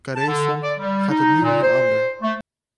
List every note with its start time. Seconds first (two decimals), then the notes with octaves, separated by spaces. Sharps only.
0.15 A5
0.28 D3
0.62 D5
0.79 G3
1.10 D#4
1.43 A#2
1.62 C5
2.22 A3